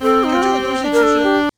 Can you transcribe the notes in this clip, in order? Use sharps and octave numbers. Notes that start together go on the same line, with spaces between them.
C4 A4
D#4
F4
G4
D4
A#4
A4
G4